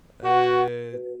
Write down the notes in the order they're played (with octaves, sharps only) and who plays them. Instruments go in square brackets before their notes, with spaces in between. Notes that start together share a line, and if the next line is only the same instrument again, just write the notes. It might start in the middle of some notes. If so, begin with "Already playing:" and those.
[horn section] F#4